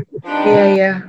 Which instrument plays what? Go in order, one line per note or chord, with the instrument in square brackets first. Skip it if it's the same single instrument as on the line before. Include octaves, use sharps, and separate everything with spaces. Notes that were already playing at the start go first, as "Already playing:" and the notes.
[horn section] F3 C4 D#4 G4 B4 [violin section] D4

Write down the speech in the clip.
Iya iya,